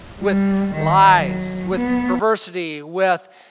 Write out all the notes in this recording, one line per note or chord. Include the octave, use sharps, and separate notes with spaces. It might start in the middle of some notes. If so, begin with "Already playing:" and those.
G3
D#3
F#3
B3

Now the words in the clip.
with lies, with perversity, with